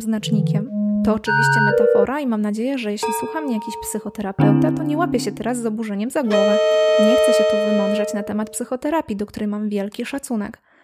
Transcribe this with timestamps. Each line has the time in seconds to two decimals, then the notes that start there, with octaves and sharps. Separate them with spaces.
0.23 D3 E3
0.69 G#3
1.27 C#3 A#5 F#6 G6
1.70 A#4 B4 D5
3.03 A4 A#5
4.39 D3 C4 D4 E4
6.26 A4 D#5